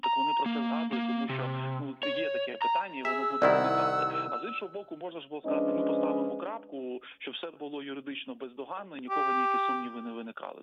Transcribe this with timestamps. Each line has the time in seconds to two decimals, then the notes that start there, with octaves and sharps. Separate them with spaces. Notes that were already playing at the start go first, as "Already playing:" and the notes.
0.04 A#5
0.46 A#3
0.92 A#3
1.29 C3
2.03 C#5
2.62 A#5
3.05 G#4 E5 E6
3.42 C2 D#3 E4 D5 F#5
5.45 F3 G#3 C#4 D4 B4 D#5
9.10 G4